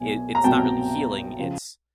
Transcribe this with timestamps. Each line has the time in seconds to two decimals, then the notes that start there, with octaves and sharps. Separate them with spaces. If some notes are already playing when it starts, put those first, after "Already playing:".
Already playing: C2 B2 F#3 B3 G#5
0.35 A#5
0.44 C2 B2 F#3 B3 G5 A5
1.39 C#3 F3